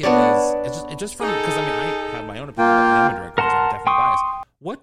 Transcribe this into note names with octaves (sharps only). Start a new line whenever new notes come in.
B3 D4 C#5 D5
D#4 G#4 A4
A#3 F4 G5
A#4 F#5 A5 C6
G5 C6 C#6 D#6